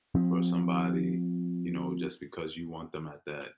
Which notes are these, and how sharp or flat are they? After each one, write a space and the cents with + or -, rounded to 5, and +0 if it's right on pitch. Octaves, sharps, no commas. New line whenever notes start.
F3 +25 C4 +0